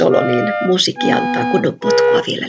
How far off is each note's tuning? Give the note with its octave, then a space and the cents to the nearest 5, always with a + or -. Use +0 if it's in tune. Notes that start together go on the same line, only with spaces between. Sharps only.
D5 +45 F5 +10
B3 -5 G#5 -30
G#4 +0 B4 -35